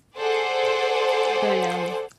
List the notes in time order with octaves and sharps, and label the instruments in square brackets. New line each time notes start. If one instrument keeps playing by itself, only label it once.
[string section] G#4 A4 C5 D5 F#5